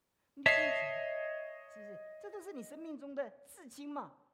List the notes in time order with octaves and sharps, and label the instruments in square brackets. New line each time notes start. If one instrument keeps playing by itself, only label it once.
[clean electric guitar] C#5 E5 A5 [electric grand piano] D#5 C7